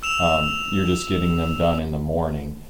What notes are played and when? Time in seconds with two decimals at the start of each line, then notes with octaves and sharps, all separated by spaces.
0.03 E6 E7 F7